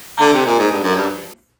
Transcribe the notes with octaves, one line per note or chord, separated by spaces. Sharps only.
D3
C3
A#2
G#2
G2
F#2
G2